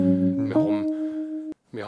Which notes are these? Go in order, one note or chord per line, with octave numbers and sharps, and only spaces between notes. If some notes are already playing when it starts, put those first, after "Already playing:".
Already playing: G#2 F#3 C#4
D#4